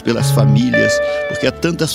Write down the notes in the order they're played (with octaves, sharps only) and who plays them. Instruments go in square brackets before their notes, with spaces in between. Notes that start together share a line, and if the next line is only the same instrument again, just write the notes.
[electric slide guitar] C#3
D5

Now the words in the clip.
pelas famílias, porque há tantas